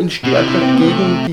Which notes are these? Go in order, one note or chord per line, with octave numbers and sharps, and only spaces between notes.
B2
C3 E4
E4
C4
B3
A3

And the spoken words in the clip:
ihn stärker gegen die